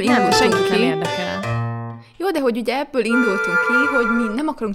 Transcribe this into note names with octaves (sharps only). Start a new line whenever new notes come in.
B3
A4
G4
D4
A#2
A4 B4 D6 F6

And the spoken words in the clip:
indultunk Nem, de senkit ki, nem érdekel. Jó, de hogy ugye ebből indultunk ki, hogy mi nem akarunk